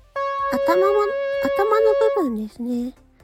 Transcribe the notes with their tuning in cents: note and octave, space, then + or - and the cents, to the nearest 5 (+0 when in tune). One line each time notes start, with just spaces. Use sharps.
C#5 -5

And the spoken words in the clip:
頭も、頭の部分ですね。